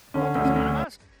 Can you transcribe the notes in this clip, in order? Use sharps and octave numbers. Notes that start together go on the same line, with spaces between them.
D3 C#4
D2
C#4
D2